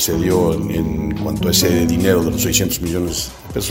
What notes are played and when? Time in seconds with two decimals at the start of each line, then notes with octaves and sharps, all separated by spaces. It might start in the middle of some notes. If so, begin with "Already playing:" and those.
0.12 G#2 E3
0.34 G#2
0.55 G#2
0.77 G#2
0.98 G#2
1.19 G#2
1.40 G#2 F#3
1.62 G#2 C#4
1.73 B3
1.84 G#2
2.04 G#2 B3
2.26 G#2
2.47 G#2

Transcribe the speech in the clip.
se dio en, cuanto a ese dinero de los 600 millones de pesos.